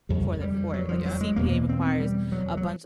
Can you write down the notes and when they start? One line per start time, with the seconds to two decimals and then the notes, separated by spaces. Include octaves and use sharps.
0.09 F2 C#3 G3
0.41 G3
0.73 F#3
0.89 F3
1.05 F#3
1.21 G#3
1.36 E2 B2 A#3
1.69 C4
2.00 G3
2.32 F#3
2.57 F#3